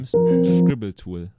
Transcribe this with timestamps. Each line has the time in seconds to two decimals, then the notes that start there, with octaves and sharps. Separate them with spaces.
0.14 F3 A#4
0.30 C4
0.46 F3